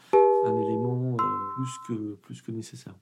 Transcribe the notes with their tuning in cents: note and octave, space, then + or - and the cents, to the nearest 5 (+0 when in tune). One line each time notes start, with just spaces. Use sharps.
G4 +20 B4 -40 A5 -40
C6 -20 E6 +0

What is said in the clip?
un élément euh, plus, que, plus que nécessaire.